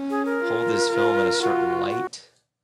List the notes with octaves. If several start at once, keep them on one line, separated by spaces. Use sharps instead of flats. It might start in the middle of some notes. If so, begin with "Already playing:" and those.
Already playing: C#4
G#4
A#4
F4
F4
F4 F#4
F#4